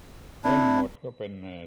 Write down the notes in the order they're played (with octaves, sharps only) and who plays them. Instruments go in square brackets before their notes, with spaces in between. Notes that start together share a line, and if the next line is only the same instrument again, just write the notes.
[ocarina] C4 [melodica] D4 E4